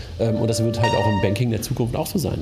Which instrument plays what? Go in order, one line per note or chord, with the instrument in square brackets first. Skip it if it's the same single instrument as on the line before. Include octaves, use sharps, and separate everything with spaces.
[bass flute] D5
[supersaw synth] A#5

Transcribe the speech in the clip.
Ähm, und das wird halt auch im Banking der Zukunft auch so sein.